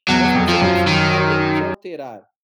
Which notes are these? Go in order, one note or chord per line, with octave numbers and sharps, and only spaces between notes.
E2 F#3
E2
F2
F3
F#2
D#3